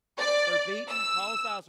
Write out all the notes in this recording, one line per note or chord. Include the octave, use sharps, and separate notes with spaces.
D5
E6